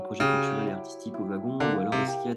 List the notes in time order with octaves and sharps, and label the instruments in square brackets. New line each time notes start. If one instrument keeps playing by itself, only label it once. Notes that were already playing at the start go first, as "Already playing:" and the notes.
Already playing: [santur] F#3
[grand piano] C#3 [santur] G4
[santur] E4
E4
[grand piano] D3 [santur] A#3
[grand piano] C3
[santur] G4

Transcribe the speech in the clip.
un projet culturel et artistique au wagon ou alors est-ce qu'il y a